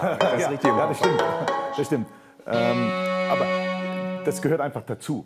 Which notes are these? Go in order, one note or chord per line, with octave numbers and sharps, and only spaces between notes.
D#5
C#4
A#4
E3
C#4
F#3 C#4 F#4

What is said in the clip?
Haben, das ja, richtig im ja, das stimmt. Das stimmt. Ähm, aber das gehört einfach dazu.